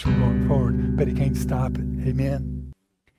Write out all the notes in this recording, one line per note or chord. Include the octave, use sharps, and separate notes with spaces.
C#2 B2 G3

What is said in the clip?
from going forward, but he can't stop it. Amen.